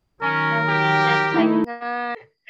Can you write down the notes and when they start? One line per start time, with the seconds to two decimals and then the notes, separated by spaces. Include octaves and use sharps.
0.22 D#3 F#3 C#4 A#4
0.67 G4
1.32 A3 D#4 E4